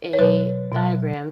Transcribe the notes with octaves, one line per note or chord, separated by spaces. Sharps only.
C#5
B2 F#3 B4
B2 F#3